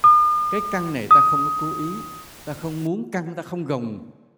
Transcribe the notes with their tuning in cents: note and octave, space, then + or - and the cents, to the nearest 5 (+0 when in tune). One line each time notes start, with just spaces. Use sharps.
D#6 -45
D#6 +15